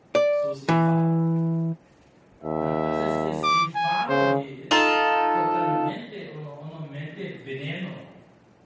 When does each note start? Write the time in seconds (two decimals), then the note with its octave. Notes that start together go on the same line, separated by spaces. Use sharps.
0.15 D5
0.69 E3
2.44 D#2 E5
3.43 D6
3.75 G#5
4.09 C#3 C5
4.71 D#4 F4 A4